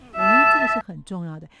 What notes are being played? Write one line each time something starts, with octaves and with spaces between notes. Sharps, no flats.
E5 A5